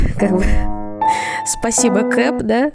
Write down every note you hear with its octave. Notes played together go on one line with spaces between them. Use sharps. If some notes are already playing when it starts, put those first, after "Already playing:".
G#2
A5
B3